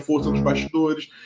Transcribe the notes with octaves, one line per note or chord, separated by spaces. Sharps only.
C#2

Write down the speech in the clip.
força nos bastidores.